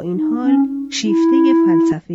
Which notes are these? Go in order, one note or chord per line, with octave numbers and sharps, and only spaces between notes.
D#4
C#4
E4